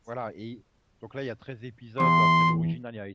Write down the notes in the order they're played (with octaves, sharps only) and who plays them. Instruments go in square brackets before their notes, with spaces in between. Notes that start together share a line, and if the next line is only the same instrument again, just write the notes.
[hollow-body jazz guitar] E2 [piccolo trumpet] C6